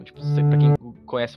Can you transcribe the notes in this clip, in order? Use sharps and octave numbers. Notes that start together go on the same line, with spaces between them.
D3